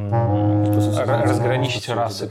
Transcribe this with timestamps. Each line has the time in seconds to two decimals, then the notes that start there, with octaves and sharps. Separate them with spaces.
0.12 A#2
0.28 G#2
1.07 A#2
1.22 G#2
1.39 A#2
1.54 B2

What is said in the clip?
разделить разграничить расы да.